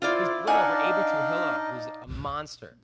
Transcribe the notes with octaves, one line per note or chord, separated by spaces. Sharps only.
E4 F4 C5 D5
D4 D#4 D5 D#5 F5 F#5 G#5